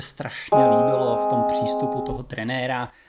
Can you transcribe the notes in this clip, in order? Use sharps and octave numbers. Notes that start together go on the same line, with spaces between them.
G#3 C4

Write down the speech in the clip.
strašně líbilo v tom přístupu toho trenéra,